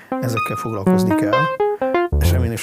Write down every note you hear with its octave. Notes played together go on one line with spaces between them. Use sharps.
C4
D#6
F#3
D#4
C5
G#4
C4
F4
D2
F2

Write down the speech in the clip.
ezekkel foglalkozni kell, és remélem, is